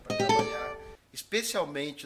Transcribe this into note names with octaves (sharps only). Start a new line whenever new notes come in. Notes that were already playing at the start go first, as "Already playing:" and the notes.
D#5
G4
A4
D5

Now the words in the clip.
para trabalhar, especialmente